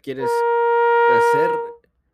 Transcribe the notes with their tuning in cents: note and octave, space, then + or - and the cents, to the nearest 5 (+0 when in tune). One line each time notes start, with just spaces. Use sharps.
A#4 +15